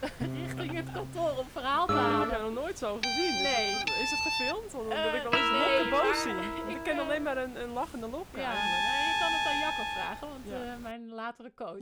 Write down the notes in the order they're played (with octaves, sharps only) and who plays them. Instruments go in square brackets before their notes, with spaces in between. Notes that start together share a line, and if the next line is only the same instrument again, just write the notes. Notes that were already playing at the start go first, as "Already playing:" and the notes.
[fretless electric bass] C3
[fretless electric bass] G#2 [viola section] D4 [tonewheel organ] G#4 F5 [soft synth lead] E6
[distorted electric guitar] G5
A5
[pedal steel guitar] E4 A#4 E5
[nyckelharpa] G#5 A5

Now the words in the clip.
richting het kantoor om verhaal te Ik halen. heb jou nog nooit zo gezien. Nee. Is het gefilmd? Want dan Eh, wil ik wel eens nee, Lopke boos maar zien. Want ik, ik, ken eh, alleen maar een, een lachende Lopke Ja, eigenlijk. nou, je kan het aan Jacco vragen, want Ja. eh, mijn latere coach.